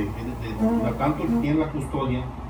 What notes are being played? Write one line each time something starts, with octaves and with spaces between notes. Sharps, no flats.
A3
A#3
A3
A#3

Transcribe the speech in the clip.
De- de- de- tanto el que tiene la custodia